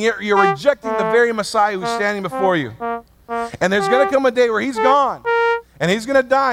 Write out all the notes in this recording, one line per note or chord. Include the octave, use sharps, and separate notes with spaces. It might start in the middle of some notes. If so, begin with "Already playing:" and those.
G4
A3
A#3
C4
A#3
A#3
G4
A4
A#4